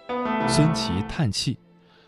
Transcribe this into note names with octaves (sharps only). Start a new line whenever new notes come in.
B3
A3
C2 C3 E3 A3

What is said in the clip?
孙琦叹气